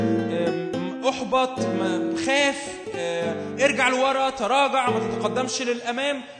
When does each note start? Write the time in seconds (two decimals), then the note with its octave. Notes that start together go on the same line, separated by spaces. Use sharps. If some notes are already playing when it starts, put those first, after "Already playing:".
Already playing: A2 G3 A#3
0.19 G4
0.47 F#4
0.73 C4
1.56 A2 F#3 A#3
2.39 D4
2.67 F#4
2.86 A4
2.94 G4
3.22 G2 D3 A3
4.87 A#2 G3 A#3 A4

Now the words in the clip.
احبط ما خاف ارجع لورا تراجع ما تتقدمش للأمام.